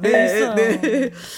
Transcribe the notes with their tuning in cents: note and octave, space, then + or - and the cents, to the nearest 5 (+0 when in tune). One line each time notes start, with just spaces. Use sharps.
E5 -20